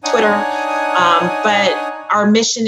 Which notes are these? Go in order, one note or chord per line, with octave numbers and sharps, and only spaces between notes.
D4 D#4 C#5 F#5 G#5 D#6